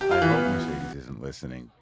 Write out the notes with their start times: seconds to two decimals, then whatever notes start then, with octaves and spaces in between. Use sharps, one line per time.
0.01 G4
0.11 F4
0.22 E3
0.32 B3